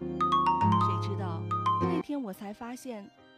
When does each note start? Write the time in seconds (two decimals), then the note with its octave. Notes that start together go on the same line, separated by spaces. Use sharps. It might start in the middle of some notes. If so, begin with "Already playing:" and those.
Already playing: D#2 D#3 F#3 C4 F4
0.21 D#6
0.32 C#6
0.46 A#5
0.61 G#2 F3 G#3 A#5
0.72 C6
0.81 D#6
1.51 D#6
1.66 C6
1.81 F3 C4 F#4 A#4